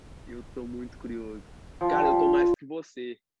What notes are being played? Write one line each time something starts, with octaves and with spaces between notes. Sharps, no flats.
F3
G3
F3